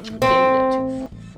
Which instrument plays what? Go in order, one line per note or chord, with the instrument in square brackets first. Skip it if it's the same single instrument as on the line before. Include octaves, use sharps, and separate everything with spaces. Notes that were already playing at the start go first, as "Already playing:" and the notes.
[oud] C4